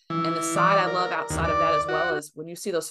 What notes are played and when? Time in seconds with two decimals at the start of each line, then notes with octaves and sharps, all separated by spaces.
0.10 E3
0.56 D5
0.87 A#4
1.30 D#2
1.44 D5
1.89 F#4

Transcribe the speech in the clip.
And the side I love outside of that as well is when you see those